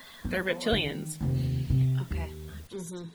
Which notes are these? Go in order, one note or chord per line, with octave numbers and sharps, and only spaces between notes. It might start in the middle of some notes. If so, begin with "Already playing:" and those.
B3
D#3
F1 D#2
C3
D#2